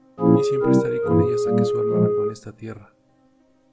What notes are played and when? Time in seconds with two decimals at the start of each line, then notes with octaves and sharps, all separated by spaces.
0.20 A#2 F3 A#3 C#4 E4 G#4
0.62 C3 G3 C4 E4 A#4
1.05 G2 E3 A#3 E4 G#4
1.47 A#2 G3 A#3
1.90 A#2 F3 G#3